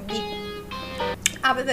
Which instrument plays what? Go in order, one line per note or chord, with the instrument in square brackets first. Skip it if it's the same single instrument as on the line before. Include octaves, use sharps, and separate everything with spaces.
[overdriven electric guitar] G#4
F2 C5
[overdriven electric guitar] F3 G3 [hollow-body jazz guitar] B4 D5 A#5